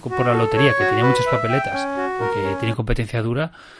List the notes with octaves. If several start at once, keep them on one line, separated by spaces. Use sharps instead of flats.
F#4
A4
C#5
F#4
B4
E5
G5
C#4
F#4
A#4
C#4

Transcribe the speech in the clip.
por la lotería, que tiene muchas papeletas, aunque tiene competencia dura,